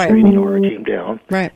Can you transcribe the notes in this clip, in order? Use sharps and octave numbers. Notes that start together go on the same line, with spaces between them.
A3
G3